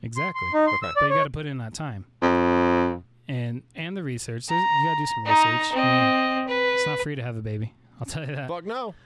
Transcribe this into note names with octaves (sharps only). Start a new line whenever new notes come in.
C6
C6
D#4
C6
E6
D5
C#5
F2
A#5
D#4 A#5
C4 D#5
B4